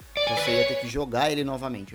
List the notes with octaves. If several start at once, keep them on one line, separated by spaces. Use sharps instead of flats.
D5
G#5
B4
C#5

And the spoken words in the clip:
você ia ter que jogar ele novamente.